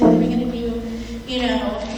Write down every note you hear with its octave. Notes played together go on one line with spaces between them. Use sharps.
F3 A3 A#3 D#4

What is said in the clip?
What are we gonna do? You know,